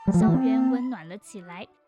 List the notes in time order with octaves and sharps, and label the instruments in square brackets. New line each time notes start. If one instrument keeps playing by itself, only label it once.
[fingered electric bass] G3
F3
A3
E3
C4